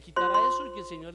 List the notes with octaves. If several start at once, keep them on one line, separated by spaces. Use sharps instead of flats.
F4 C5 C6
C6